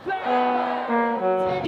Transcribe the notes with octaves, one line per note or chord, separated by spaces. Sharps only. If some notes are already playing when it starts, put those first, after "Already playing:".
B3
A#3
F#3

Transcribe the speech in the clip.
Settlers.